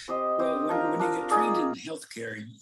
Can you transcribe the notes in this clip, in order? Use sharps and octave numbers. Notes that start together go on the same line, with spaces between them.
C4 G4 C5 D#5
C4 G4 C5 D#5
D4 F4 A#4
D4 F4 A#4
D#4 G#4 D5